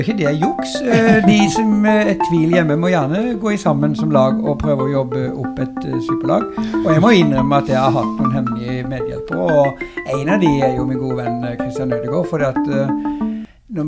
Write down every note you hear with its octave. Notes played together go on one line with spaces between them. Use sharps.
C4
C4 F6
F4 G5
C4 E5
C4 D5
C4 E5
C4 F5
E4 F5
E4 G5
A4 A5
C4
A4 A5
E4
F4 A5
B3
B3 E5
A4
A4
F4
A4
F4
F4
A3
A3
A3
A3
A3
F4
A3
A4 C6
C4
A4
C4
C4
C4
C4
E4
E4 D6
E4
G4 E6
A3
E4
E4 D6
A3 B5
A3 E5
A3 B5
E4
A3
E4
A3 C6
A3
D6
A3
E6
A3
C4
C4
A4
A4
C4 F6
C4 G6
F4 B6
F4 C7
F4 B6
A4 D6
D4 B5
F4 A5
A4 G5
D4
A4
A4
F4 F5
C4
C4 D5
A4
A4 D5
A4
F4
C4
D4
A3
D4
D4
A3